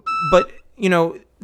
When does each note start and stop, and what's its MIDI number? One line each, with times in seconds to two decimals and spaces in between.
0.07 0.42 88